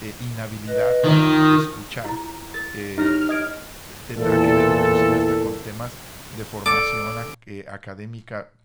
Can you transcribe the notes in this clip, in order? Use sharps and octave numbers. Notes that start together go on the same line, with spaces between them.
B4 D#5
D#3 F4
E4 F4
A#4 A6
D#4 E4 G4 C#5 F6 A#6
D#5 G#6 D7
E2 A#2 E4 A4
A4 D5 D6